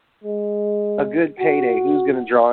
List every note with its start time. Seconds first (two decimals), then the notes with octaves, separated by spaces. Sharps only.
0.24 G#3
1.40 F#4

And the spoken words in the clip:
a good payday? Who's going to draw